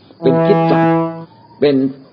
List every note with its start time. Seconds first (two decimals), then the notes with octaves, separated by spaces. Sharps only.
0.23 E3